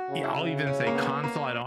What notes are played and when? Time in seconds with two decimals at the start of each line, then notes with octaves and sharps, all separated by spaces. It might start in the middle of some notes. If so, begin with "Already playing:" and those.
Already playing: F#4
0.09 C#3
0.23 E4
0.38 C#3
0.67 C#4
0.87 A#3
0.95 B3
1.24 A#3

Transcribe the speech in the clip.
I'll even say console. I don't.